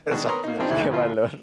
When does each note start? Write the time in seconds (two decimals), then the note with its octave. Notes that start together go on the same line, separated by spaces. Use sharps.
0.11 B2 D#3 G#3 D4 F#4
0.28 B3 A#4 C#5 A#5 C6 D#6
0.44 A#3 D#4
0.58 B2 F3 C4 D4 D#4 G4
0.71 D2 G#2 A3
0.91 D2 F3 E4 F4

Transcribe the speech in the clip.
Exacto. Qué valor.